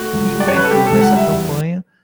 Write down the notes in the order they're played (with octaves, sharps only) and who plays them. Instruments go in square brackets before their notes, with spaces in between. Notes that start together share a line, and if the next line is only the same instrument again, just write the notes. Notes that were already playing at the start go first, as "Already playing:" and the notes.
Already playing: [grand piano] A3 [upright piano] F#4
[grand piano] C#2
G3
[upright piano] D5
C#5
[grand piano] C#3 [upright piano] B4
[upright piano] A4
[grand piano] G3 [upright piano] G4
[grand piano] C#2 [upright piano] A4
[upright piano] F#5
[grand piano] G3 [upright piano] E5
[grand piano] E2